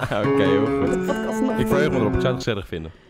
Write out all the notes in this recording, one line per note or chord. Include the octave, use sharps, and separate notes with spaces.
C#3
C#3
C#3
F#3
A3
A3
A3
F#3
C3
F#3